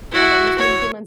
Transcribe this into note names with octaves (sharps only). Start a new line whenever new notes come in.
E4 F#4
C#5